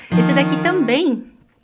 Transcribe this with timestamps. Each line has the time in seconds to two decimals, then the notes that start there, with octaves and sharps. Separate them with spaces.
0.11 D#3 F3